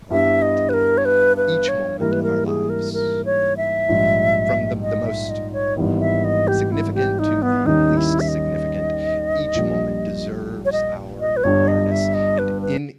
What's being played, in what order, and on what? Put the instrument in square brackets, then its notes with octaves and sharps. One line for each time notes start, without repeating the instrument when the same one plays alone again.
[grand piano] G2 G3 B3 E4 G4 [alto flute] E5
[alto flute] D#5
B4
A#4
C#5
B4
B4
C#5
[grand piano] G#2 E3 G3 A#3 E4 [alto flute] A#4
[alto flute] B4
A#4
G#4
A#4
A#4
C#5
E5
[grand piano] A#1 G#2 G3
[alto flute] D#5
E5
D#5
C#5
[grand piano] G#1 G#2 E3 G3 B3
[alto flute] E5
D#5
G4
E4
G4
D#4
B3
[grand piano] D#2 D#3 G3 C#4 [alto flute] D#4
[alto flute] E4
E5
D#5
[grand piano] A#1 A#2 G3
[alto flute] C#5
D#5
D#5
B4
[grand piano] G1 G2 G3 [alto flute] C#5
[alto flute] D#5
E5
D#5
B4
B4